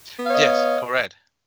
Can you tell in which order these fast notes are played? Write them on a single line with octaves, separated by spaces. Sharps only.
B3 F5 C#5 D#5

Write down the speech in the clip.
Yes, correct.